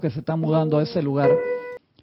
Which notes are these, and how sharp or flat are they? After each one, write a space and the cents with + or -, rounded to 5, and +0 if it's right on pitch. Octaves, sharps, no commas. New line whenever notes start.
A#3 +5
B4 -5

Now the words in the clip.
que se están mudando a ese lugar